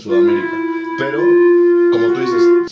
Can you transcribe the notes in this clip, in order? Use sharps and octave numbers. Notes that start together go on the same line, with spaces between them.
F4
F4
E4
F4
F4
F#4
F4